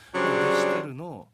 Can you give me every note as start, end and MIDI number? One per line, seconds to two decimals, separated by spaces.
0.14 0.81 49
0.14 0.81 54
0.14 0.81 55
0.14 0.81 62
0.14 0.81 68
0.14 0.81 72